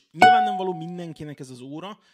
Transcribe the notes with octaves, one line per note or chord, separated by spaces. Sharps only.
F#5